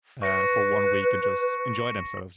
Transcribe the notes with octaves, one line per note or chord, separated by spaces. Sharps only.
B4 C#6 A#6 C#7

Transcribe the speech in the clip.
uh, for one week and just enjoy themselves.